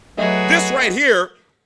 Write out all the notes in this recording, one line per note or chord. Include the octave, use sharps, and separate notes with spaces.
F#3 A3 F#4 G#4 B4 D#5 E5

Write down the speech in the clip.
This right here